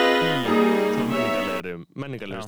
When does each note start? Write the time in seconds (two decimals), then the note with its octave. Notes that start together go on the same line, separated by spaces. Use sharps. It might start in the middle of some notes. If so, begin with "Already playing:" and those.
Already playing: C4 F4 G#4 B4 D#5
0.44 G3 A#3 D#4 G#4
1.11 B3 D#4 G#4 C#5 E5